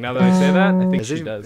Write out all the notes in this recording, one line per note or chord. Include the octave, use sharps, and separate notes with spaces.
F#3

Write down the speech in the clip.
Now that I say that, I think Has, she any- does.